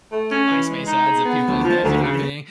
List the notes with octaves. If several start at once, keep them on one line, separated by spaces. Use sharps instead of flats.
A3
C#4
E3
G#3
D#4
G#4
B3
D2
F3
D2
C#3